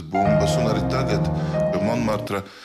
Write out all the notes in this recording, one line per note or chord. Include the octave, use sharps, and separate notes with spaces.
F5
D#2 D#5
F3
C2
F3
D#2
F3
G3 D#5
D3
A#1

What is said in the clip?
bumbas, un arī tagad, kad Monmartra